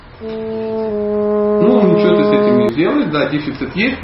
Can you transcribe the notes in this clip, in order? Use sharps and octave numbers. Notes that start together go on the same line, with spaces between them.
A3
G#3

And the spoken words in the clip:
Ну, ничего ты с этим не сделаешь, да, дефицит есть.